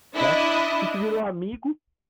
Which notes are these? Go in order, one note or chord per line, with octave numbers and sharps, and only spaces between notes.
D4 E4 D#5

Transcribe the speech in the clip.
né? A gente virou amigo